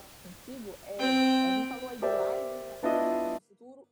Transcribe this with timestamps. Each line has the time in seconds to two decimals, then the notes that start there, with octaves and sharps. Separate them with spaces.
0.99 C4 G5
2.02 G4 A#4 C5 D5 E5 G5
2.83 B3 D4 E4 F4 D#5